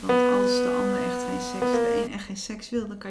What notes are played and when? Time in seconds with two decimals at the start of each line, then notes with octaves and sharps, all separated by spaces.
0.09 B3
1.62 B3
1.73 A#3